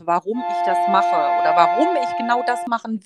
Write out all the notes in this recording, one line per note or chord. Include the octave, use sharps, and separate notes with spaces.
F4 A5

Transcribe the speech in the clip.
warum ich das mache oder warum ich genau das machen